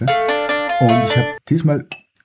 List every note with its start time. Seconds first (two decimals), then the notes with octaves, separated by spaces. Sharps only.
0.08 A3 F5
0.28 D4
0.49 D4
0.69 F4
0.89 A3
1.10 D4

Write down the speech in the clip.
Ja? Und ich habe diesmal